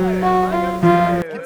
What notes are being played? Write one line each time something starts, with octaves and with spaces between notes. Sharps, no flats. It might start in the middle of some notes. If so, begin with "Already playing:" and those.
Already playing: F#3
F#4
F4
F3 F4